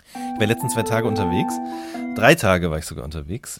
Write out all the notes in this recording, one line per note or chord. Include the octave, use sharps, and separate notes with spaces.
B3 G5
E4
B3 A5
A4
B3 G5
A5
B3 G5
E4
E4
B3 F5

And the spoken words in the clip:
Ich war die letzten zwei Tage unterwegs. Drei Tage war ich sogar unterwegs.